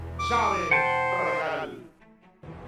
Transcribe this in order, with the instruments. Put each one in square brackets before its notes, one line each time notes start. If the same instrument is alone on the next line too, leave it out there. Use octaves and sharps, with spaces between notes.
[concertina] D6
[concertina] C5 [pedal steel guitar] F#5 G5 A5